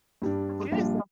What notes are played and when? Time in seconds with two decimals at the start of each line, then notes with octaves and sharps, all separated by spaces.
0.22 G2 G3 D4
0.72 A#1 A#2 G3 D4 F4